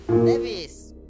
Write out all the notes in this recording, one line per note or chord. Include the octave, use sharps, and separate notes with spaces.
A#2